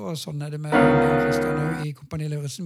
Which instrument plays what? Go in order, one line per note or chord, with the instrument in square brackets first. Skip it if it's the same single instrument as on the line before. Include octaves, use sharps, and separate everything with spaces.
[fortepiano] C#2 D#3 B3 [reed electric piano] A#4 C#5 F5